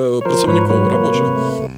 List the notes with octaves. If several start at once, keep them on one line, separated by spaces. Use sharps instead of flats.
C#5
F3 A#4 C5
G#2 B4 C#5
F#3 B4 C#5
A#3
C3
A3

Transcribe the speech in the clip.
працаўнікоў рабочых